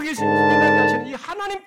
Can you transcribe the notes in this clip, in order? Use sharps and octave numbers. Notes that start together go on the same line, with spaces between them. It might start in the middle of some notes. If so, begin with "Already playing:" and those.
G#2 D3 A#4 A5